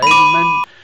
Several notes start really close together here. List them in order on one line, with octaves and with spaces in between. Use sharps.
B5 D#7 D6